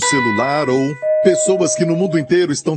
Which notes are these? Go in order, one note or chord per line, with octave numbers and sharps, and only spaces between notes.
B4
D#5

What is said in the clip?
celular ou pessoas que no mundo inteiro estão